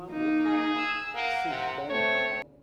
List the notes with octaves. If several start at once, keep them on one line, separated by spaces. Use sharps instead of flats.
A#3 D#4
G#4
E6
A#3 A#4 F#5
C3
A3 C4 C#5